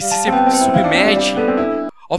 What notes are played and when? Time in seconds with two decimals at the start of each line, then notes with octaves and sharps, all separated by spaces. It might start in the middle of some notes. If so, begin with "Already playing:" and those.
Already playing: G3 F5
0.12 A5
0.27 C4
0.33 B3 G5
0.47 C4
0.54 C5
0.61 E4
0.74 E4 F5
0.84 D4
0.95 C4 F5
1.05 G3
1.16 G3 D5
1.36 B3 A4
1.48 C4
1.57 D4 E4